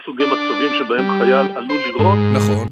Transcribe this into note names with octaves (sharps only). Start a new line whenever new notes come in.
D4
G3
C5
G#2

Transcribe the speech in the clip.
סוגי מצבים שבהם חייל עלול לירות, נכון.